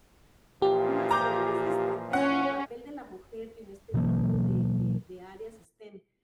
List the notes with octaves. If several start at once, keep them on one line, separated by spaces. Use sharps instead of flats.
A#2 E3 F3 G4
A#5 D6 G6
C#4 F#5
B2 E3 F#3 A#3